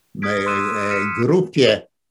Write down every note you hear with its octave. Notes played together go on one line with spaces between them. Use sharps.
D#6 F6 G#6 B6 D7
C6 D#6 E6 F#6 D#7 E7
F6 B6 C#7 D#7 E7